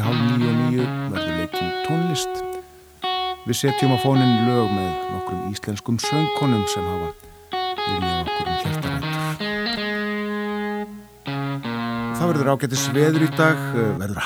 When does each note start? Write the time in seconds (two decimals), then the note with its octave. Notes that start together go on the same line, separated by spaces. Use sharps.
0.05 C#3
0.12 D#3
0.20 C#3
0.41 D#3
0.79 C#3
1.16 D#4
1.54 F#4
3.04 F#4
3.68 G#4
3.79 F#4
4.16 F#4
6.04 G#4
7.53 F#4
7.78 G#4
8.02 F#4
8.28 G#4
8.46 F#4
8.65 D#3
8.83 C#3
9.03 D#3
9.40 G#3
9.66 A#3
9.77 G#3
11.27 C#3
11.65 A#2
12.77 C#3
12.95 C#3
13.15 C#3
13.32 C#3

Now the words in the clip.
hálf nýju og nýju, verður leikinn tónlist. Við setjum á fónin lög með nokkrum íslenskum söngkonum sem hafa viljað okkur um hjertarætur. Og það verður ágættis veður í dag, verður